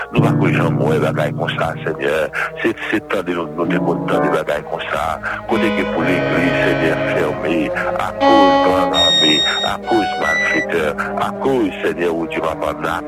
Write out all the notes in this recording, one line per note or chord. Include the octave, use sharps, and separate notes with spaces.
A#2 D3 E3
E3 F3 C#4 D4 E4
D3
C#4 E4 A4 C5 D5 F#5
G#3 B4
C#3 E4 D#5
C#4
A#6
F#5
B6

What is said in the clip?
Nous pas que bagaille comme ça, Seigneur. C'est c'est temps de nous content de bagaille comme ça. Côté que pour l'église, Seigneur, fermé à cause grande armée, à cause malfaiteur, à cause, Seigneur, où tu vas pas à